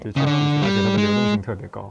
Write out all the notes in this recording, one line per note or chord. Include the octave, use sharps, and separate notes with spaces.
C#3
D3
G3
G#3